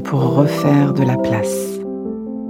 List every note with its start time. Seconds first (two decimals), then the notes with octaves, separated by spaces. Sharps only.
0.17 E3 A#4
0.38 D5
0.57 D6
0.79 F3 C5
0.99 A#5
1.09 E4
1.19 C5
1.39 C5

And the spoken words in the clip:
pour refaire de la place.